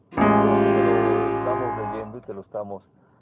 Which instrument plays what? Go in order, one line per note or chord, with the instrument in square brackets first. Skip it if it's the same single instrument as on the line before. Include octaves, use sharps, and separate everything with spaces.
[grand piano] A1 G#3 [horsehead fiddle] F4 G4